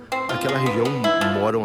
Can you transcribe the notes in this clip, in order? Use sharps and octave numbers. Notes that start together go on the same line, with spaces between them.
C4
F4
G#3
B3
B3
E4
F3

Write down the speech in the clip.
naquela região moram